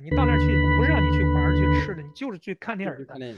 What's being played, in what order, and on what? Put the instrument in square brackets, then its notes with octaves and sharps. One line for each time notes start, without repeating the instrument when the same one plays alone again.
[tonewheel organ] D#2 D3 B4 B5